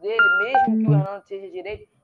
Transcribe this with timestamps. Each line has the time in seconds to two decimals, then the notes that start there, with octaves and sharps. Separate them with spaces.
0.19 F6
0.55 G5
0.67 A3
0.88 D3